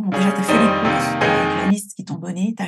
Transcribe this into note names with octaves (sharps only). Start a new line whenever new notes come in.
C#3 G3 C#4 G#4
F2 D#3 G3 C4 D#4
C3 D#3 A#3
F2 D#3 G#3 D#4 G#4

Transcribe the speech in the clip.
Bon, déjà, tu as fait les courses avec la liste qu'ils t'ont donnée, tu as